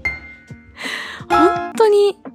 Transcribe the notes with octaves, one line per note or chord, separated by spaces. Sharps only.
C7
F4 G#5 E6